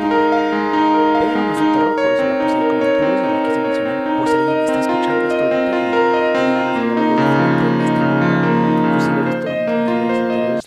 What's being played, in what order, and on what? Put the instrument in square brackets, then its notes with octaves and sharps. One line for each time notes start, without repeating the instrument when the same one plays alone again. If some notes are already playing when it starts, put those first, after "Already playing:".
Already playing: [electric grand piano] G#3 D#4 F5
A#4
F5
G#3
D#4
A#4
F5
G#3
D#4
A#4
C#5
C4
D#4
A#4
C#5
C4
D#4
A#4
C#5
C4
D#4
A#4
D#5
C4
F4
A#4
D#5
C4
F4
A#4
D#5
C4
F4
A#3
D#4
C#3
F3
A#3
D#4
C#3
F3
A#3
D#4
C#3
F3
C5
D#5
A#3
F4
C5
D#5